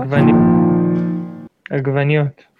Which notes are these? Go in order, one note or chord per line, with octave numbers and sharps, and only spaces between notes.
A#2 D#3 F3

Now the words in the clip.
עגבניות. עגבניות.